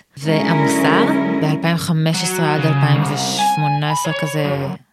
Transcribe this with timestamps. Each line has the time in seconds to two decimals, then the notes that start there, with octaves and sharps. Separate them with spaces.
0.24 D3 F#3 G#3 C#4 E4 A#4
2.15 F#3
2.58 C#3
2.95 C2
3.39 G#5
3.90 B5
4.05 C#5
4.44 F#2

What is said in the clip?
והמוסר. ב-2015 עד 2018 כזה